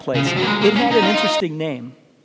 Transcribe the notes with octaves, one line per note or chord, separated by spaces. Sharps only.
C#3
F3
F#3
A#3
G#3
A#3
C#4
D#4
F4
D#4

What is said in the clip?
place. It had an interesting name.